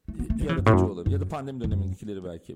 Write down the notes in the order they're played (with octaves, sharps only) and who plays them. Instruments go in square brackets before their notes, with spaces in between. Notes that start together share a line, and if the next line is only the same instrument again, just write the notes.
[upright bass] A3
B3
A3
F#3
E3
F#2
A2
F#2
F#2
E2
F#2